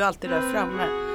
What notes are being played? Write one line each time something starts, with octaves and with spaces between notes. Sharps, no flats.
C4 B4
F#4 G#4